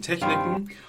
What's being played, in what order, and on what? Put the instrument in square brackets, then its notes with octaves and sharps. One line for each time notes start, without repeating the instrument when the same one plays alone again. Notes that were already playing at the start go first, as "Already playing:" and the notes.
[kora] G2 D#3 G3 C4 F5